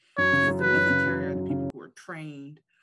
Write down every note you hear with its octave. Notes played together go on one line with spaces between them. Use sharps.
F#2 C#5
C#3
F#2
F#3 B4
F#2
C#3
F#2
F#3
F#2
C#3